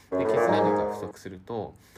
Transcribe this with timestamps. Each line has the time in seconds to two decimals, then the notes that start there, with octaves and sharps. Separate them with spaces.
0.12 F#2
0.24 A2
0.35 A#2
0.47 G#2